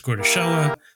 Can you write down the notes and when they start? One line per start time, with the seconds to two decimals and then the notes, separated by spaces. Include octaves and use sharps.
0.19 A#3 E4 G4 A#4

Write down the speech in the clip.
Groeteschele